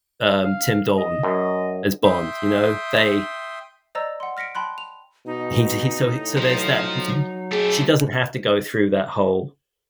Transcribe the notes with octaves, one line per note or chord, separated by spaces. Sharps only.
F5
D#5
F#2
E5 G5 C6 D#6
C5 D5 D#5 A#5 E6
F#5 C6
F6 A#6 B6 C#7 D7
G5 A5 B5 C6 F#6
F7
B2 D#4
A2
F3 F#3
A3 G4 G#4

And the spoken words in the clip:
um, Tim Dalton as Bond. You know, they he's he so so there's that she doesn't have to go through that whole